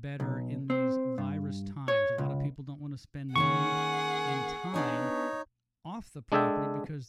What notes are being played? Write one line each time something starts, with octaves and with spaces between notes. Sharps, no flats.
B1
C4
G2
C#5
C#2
D#3 A#3 C#4 G#4 F#5 C#6
B3 D4 D#4 C#5 G#5
G#3 D4 G#4 A4 E5 G5